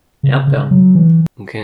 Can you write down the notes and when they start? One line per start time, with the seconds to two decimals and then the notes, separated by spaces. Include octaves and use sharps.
0.23 C#3
0.47 C#3
0.71 F#3
0.95 E3